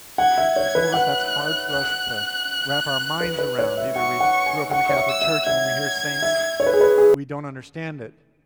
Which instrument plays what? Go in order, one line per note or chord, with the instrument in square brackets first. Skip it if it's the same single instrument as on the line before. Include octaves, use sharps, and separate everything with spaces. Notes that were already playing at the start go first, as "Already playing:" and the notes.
[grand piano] F#5 [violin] G#6
[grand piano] E5
[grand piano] C#5 [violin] G#6
[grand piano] B4
[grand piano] F#5 [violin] F#6
[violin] F#6
[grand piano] B4
B4
C#5
E5
[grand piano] F#5 [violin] C#6
[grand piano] F#5
G#5
[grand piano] F#5 [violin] C#6
[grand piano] C#5
E5
[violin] E6
[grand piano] E5
[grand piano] E5 [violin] G#6
[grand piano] E5
C#5
B4
G#4
B4
G#4